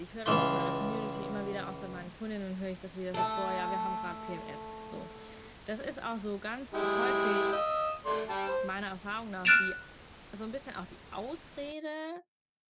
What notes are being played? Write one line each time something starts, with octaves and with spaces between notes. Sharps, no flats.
C#2 E3 F4 C6
A3 A4
G#3 E4 G4
D#5 E6
A3 D5 C6
G3 A5
C5
F6 F#6 A6 D7 E7 F7